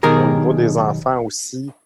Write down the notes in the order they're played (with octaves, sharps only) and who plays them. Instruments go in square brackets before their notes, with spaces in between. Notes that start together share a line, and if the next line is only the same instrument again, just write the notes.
[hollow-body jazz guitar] B1 B2 D#3 G4 G#4 A#4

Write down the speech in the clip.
Mais au niveau des enfants aussi,